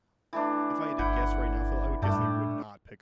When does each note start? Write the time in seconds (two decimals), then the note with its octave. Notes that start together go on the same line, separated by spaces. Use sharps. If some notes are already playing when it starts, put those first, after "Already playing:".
0.33 E3 A3 D4
0.99 G1 E4 F#5 G5
2.02 G2 G3 A3 D4
2.19 A2